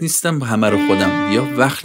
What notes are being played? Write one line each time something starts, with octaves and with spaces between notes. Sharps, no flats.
D4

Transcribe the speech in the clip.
نیستم همه رو خودم یا وقت